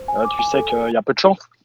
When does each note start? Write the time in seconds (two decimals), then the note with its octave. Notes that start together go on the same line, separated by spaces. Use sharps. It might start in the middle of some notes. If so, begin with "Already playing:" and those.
Already playing: C5
0.08 G#5
0.25 D6
0.39 G#5
0.54 A4
0.70 G#5